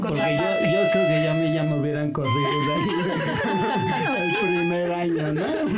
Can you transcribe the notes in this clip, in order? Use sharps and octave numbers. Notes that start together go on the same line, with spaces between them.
E5
C6
B5
A5
G#5